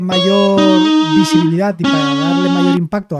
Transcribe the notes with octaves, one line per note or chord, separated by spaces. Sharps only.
C#5
D#4
C#4